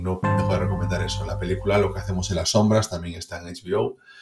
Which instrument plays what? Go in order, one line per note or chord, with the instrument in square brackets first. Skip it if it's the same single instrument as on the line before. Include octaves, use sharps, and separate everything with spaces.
[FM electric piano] G#1 G2 C5 A5